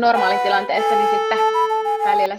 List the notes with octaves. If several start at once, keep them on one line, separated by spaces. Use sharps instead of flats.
B4 F#5 G#5
A4 G#5
A5
B5
A5
G#5
G#5